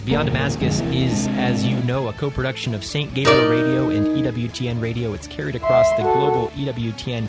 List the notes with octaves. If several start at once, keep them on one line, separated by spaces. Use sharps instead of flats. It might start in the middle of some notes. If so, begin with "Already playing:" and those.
D1 A1 A#3
F2 D3 G#3
E1 C3 E3 A#3
C3 E3 G#3 D4
D#4 A#4 D5
E5 C6
F#4 A4